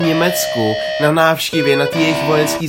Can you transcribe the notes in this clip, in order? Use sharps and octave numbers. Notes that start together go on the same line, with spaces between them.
C#5 D#5
B4
E4 D5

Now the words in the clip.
Německu na návštěvě na té jejich vojenské